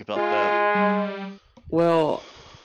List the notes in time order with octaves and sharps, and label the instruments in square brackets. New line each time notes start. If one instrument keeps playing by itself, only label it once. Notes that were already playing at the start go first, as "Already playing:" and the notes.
[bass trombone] G#3 [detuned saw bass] F4
[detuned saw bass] G3